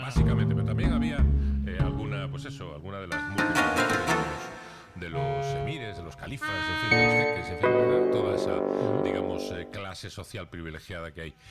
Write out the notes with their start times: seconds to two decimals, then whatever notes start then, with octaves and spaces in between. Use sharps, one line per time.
0.16 D#2 A2
0.83 A#3 C#4
1.18 C#2
1.80 C#3
3.12 D4
3.38 C4 D4 D#4 F4
3.55 A#3 B3 C#4 D4 D#5 F5
3.76 A#2 D3 C4 B4 E5 F5
3.90 C4 F4
4.07 E3 F#3 A#3 B3 F4 A4
5.12 C#3
6.43 D#4
6.91 A#2 D3 C#7
7.63 G1 F#4 B4 D#5